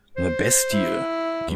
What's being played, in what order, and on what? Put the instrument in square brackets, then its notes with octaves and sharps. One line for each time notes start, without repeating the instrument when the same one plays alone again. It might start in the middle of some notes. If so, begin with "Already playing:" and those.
[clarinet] C5
[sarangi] E4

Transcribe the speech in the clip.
eine Bestie, die